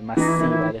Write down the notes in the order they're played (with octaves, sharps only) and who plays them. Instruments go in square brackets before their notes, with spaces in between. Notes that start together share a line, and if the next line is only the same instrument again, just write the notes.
[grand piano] E3 [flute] D#4
[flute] E4
[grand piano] D#3 [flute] E4
[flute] E4